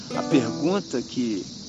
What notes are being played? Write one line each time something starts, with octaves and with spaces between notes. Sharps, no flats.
B3 D4
E3